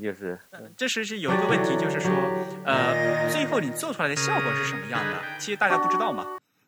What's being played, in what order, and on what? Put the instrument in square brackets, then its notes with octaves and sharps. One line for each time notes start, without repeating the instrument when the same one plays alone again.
[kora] F#3 D4 G4 D5
D3 E3 F#3
F#3 G4
[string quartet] A#2 D#3 D#5 A#6
[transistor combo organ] C#3 A#4 D#6
D3 D#4 G#4 B4
G5
[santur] D4 F#4